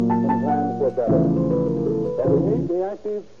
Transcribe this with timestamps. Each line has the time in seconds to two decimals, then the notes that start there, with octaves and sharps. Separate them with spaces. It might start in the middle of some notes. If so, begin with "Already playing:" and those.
Already playing: A#2 F#3 A#3
0.10 A5
0.29 A5
0.48 F#5
1.07 E2 C#3 F3 A3 E5
1.36 C5
1.51 B4
1.66 A#4
1.77 A#4
1.86 A4
2.05 B4
2.19 C5
2.24 E2 C#3 F3 B4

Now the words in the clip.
when times were better. But we need the active,